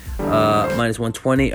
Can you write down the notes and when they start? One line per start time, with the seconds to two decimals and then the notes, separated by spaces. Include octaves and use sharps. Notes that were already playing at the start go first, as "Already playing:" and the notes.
0.19 E2 D3 G3
0.64 C5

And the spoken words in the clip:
uh, minus 120.